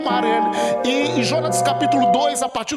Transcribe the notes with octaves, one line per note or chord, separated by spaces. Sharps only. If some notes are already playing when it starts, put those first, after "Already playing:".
Already playing: D#4
G3 G#5
A#3 D5
C5
B4
B2
C5
G3 F5
B3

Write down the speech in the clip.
mar ele. E em Jonas capítulo 2, a partir